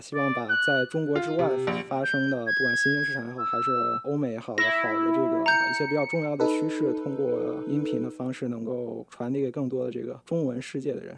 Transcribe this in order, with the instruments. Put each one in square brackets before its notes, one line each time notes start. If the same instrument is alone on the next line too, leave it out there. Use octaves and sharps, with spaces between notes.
[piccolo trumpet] D5
F#6
[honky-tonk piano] F4
C3
A#1
[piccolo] G6
G#6
E6
[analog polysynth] E4 [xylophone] A#6
[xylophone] A#5 G6 [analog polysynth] C#7
[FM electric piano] D#4 A4 B4